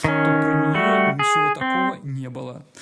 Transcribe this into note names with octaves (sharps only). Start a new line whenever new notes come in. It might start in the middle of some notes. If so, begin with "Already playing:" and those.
D#3 C#4
G3 A3 F#4
G#4
C4